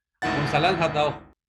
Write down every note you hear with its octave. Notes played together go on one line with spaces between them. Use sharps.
G#1 D2 D#3 E4 F#5 A6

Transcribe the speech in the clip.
unser Land hat auch